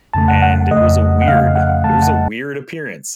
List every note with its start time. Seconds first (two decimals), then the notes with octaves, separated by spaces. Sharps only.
0.13 F2 C#3 A3 A5
0.28 F#5
0.42 F#5
0.71 F2 C#3 A3 D#5
1.22 F#5
1.28 F2 C#3 A3 F5
1.55 F#5
1.84 F2 C#3 A3 A5
2.02 F#5